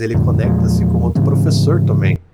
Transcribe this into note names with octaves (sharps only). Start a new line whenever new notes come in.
F2 A2 D3
E2 A#2 F3 G#3
G#2 C#3 E3 C4